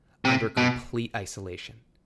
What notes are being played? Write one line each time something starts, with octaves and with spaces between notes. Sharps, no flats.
C3
B2